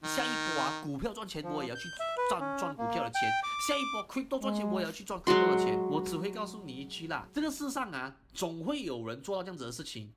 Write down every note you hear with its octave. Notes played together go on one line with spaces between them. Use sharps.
D#3
F3
G6
E5
B4
C#4
A#3
G5
D6
G#3
F#3 G#3 F#4 C6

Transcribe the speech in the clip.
下一波啊，股票赚钱，我也要去赚赚股票的钱。下一波 crypto 赚钱，我也要去赚 crypto 的钱。我只会告诉你一句啦，这个世上啊，总会有人做到这样子的事情。